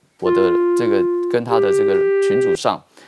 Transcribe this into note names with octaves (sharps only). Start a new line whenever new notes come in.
F4
G4